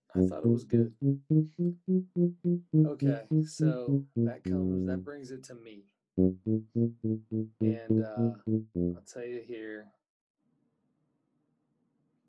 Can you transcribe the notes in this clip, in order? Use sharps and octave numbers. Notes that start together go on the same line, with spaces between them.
F#2
A#2
A#2
C#3
D#3
F3
F#3
F3
F3
D#3
C#3
D#3
D#3
C#3
A#2
F#2
F#2
A2
A#2
A2
A2
A2
A2
A#2
A2
F2